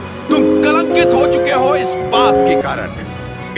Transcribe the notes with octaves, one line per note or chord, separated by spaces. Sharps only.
C4 D#4 G#4 C5
F4 G#4 C5 F5
F#4 C5 F#5
C#4 G#4 C5 F#5